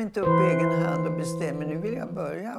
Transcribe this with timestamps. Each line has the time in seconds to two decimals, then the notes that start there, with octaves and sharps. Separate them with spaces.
0.23 E3 B4 C5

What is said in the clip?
inte upp på egen hand och bestämmer nu vill jag börja